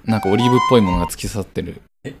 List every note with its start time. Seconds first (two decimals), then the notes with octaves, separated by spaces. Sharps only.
0.08 G5
0.24 F#5
0.39 B5
0.54 C6
0.85 A#5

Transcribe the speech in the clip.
なんかオリーブっぽいものが突き刺さってるえ？